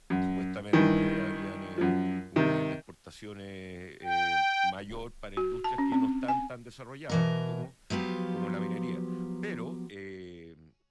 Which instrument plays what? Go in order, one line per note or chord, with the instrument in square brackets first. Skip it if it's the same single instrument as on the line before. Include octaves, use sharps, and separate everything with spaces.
[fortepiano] F#2
G2 D#3 E3
F#2 F3
C3 D#3
[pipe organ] G5
[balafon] F#4
A5
C#4
C4
G#5
[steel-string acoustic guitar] B2 E3 A#4
F3 F#3 B3 F4 G4